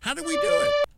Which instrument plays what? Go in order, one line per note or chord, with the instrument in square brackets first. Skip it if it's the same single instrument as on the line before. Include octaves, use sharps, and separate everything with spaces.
[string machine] D5